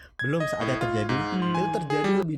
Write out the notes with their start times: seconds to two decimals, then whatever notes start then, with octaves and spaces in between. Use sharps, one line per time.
0.19 G#6
0.40 D#5
0.61 A2
0.81 F4
1.09 G#2
1.42 C6
1.55 G#5
1.90 G#4
2.04 G3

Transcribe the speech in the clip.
belum saatnya terjadi Hmm. itu terjadi lebih